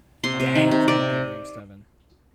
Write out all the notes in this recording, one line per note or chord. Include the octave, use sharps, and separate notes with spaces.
C3 C6
C3
D#3
C3
C3 D5